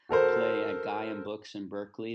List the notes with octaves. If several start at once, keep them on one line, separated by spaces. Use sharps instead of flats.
F#4 A4 A#4 C5